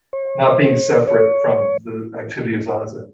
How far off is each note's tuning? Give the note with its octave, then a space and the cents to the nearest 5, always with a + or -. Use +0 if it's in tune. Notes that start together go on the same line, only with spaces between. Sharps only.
C#5 -45
C#5 +15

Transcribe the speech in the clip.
not being separate from the activity of zazen.